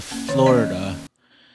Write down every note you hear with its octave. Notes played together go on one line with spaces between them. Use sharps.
A#3 C#4
D#3 C#5
A#3 C#4 D#5